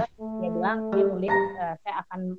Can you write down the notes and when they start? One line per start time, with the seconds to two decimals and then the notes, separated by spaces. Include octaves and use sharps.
0.20 A3
0.93 G3
1.28 G2 A5 A#5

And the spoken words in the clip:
Terus dia bilang dia nulis eh, saya akan